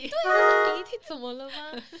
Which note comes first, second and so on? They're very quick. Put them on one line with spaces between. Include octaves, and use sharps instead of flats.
F#4 D#5 G#4 A#4